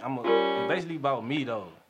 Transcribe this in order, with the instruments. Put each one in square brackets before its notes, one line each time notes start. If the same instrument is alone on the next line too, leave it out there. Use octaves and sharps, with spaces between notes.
[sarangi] G3 [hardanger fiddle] C#4 [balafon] F4 A#4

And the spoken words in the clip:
I'm a. It's basically about me though,